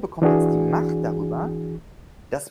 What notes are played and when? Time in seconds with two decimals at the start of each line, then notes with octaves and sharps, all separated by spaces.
0.22 E3 D4 F#4 G#4